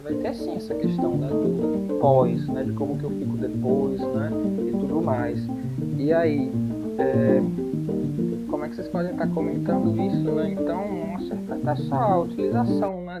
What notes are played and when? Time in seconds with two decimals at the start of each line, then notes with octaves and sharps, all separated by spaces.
0.09 A#3 D4 A4 C5
0.24 A#3
0.38 D#4 A4 D5
0.53 A3
0.69 D#4 A#4 D5
0.84 F3
0.98 C4 F4
1.13 D3
1.28 A3 D#4 A4
1.44 F3
1.59 A#3 D#4 A#4
1.74 G3
1.89 D4 A4 C5
2.03 C3
2.18 F3 A#3 D4 G4
2.34 D3
2.48 A3 C4 D#4
2.64 A2
2.78 A3 D4 G4 D5
2.93 D3
3.08 G3 D4 G4
3.23 A#2
3.38 A3 D#4
3.53 A#2
3.68 G3 A#3 D#4 A4
3.84 G3
3.99 C4 G4 C5
4.14 A2
4.28 A3 D#4
4.44 G3
4.58 A#3 F4
4.73 G3
4.89 A#3 D#4 A4
5.04 A2
5.18 A3 D4
5.33 A#2
5.49 A3 C4
5.63 C3
5.78 D#3 A#3
5.93 D3
6.08 A3 C4 F4
6.23 A#2
6.38 A3 C4
6.53 A#2
6.68 A3 D#4
6.83 A3
6.99 C4 G4 A#4
7.13 A#2
7.27 G3 A#3 D4 F4
7.42 F3
7.58 C4 G4
7.73 D#3
7.87 G3 A#3 D#4 G4
8.03 D3
8.18 F3 A#3 F4
8.32 A#3
8.48 D4 F4
8.62 A#3
8.78 D#4 A#4 D5
8.93 F3
9.08 C4 D#4
9.23 F3
9.38 A3 D4 G4
9.53 D#3
9.67 G3 C4
9.83 A2
9.97 G3 C4 G4 C5
10.13 D#3
10.27 A3 D#4 A#4
10.42 G3
10.57 D4 A4 D5
10.72 A3
10.87 D#4 G4
11.02 G3
11.18 C4 F4
11.32 G3
11.48 A#3 D#4 A#4
11.63 C3
11.78 D#3 A#3
11.93 C3
12.07 F3 C4 F4
12.23 A#3
12.37 D4 A4 C5
12.52 A#2
12.67 G3 D4 A4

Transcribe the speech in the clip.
vai ter sim essa questão, né, do pós, né, de como que eu fico depois, né, e tudo mais. E aí, é, como é que vocês podem estar comentando isso, né? Então, acerca dessa utilização, né?